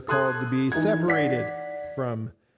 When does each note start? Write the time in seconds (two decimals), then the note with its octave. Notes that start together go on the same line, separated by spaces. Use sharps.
0.08 A4 C6 D#6 F#6 G#6
0.72 E3 D#4 G#6
1.08 D5 F#5 B6